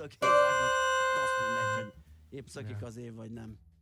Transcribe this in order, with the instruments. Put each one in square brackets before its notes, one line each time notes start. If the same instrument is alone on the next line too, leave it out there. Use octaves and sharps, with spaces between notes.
[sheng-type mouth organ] C5 F#6 [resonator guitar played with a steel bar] D5